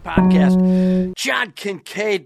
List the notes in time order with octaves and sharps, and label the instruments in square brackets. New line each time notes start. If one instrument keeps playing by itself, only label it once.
[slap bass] F#3